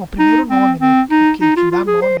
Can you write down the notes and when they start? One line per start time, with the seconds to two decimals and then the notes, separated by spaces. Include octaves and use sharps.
0.19 D#4
0.50 C4
0.80 C4
1.11 D#4
1.41 D#4
1.56 F4
1.71 F4
1.87 G#4
2.02 C5